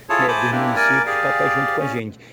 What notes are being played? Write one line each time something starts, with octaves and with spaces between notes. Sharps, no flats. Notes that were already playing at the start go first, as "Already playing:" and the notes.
E4 F4 G#4 A4 C#5 A5
C5 G#5 A5 B5 D6
A#3 C4 D4 E4 G4
A#4 D5 G#5
G4 G#4 D5 F5
C#4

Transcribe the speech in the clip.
né, dos municípios, para estar junto com a gente.